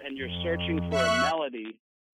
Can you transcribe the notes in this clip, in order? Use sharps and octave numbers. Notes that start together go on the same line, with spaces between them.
F2
E5 C#6 F#6